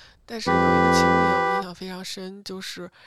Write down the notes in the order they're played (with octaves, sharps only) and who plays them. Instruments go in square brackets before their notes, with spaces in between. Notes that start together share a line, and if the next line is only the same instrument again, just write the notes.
[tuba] F2 [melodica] G4 [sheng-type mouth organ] B4